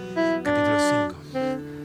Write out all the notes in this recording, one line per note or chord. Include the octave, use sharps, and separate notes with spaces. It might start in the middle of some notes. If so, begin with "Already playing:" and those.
E4
D4
C4